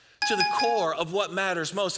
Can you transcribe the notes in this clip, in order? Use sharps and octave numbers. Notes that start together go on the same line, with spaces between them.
G#5 G#6
G#5 G#6
G#5 G#6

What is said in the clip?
to the core of what matters most.